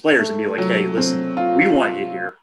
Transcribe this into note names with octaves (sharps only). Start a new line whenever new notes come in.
A3
F#3
C4
F4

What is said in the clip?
players and be like, hey, listen, we want you here.